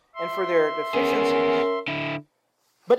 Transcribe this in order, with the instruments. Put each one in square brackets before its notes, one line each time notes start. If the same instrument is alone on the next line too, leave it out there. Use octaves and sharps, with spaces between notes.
[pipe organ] E5 C6
[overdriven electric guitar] B3 G#4 [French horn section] C#4 A#4
[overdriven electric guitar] D3 E4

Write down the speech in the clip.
and for their deficiencies. But